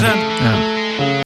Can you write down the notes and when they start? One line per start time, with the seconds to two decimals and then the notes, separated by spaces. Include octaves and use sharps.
0.06 C#3 A3
0.30 E3
0.53 F#3 A3
0.76 G#3
0.90 E3
0.99 C#3 F#3